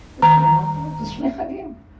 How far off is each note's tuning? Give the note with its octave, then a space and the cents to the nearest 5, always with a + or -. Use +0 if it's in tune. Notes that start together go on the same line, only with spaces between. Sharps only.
D#3 +0 A#5 +0